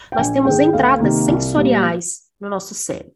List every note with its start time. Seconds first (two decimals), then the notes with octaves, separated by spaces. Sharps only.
0.12 G5
0.17 A#1 G#5
0.45 G#2 D#3 G#3 G5
0.73 D2 F5
1.00 C3 D#3 A#3
1.28 C2
1.56 A#2 G3 A#3